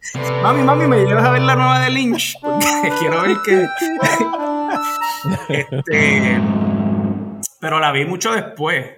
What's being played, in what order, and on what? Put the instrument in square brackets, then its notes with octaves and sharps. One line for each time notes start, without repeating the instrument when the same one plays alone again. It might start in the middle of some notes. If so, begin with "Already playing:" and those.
[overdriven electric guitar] C3 [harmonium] A4 B4 D5
[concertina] D4
B4
E6
G5
E4
D4
E6
A#5
[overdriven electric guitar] F2 G#2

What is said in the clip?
Mami, mami, me llevas a ver la nueva de Lynch, porque quiero ver que. este. Pero la vi mucho después.